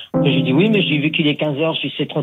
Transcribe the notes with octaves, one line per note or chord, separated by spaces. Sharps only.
D3 E3 C4 D4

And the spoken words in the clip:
Et j'ai dit oui, mais j'ai vu qu'il est 15 heures, je dis c'est trop